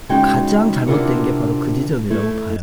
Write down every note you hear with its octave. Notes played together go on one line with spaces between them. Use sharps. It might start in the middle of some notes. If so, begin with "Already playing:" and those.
C#3 G#3 D#4 F#4 G5
C3 D4 E4 F4 A#4 F#5
A3 E4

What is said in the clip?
가장 잘못된 게 바로 그 지점이라고 봐요.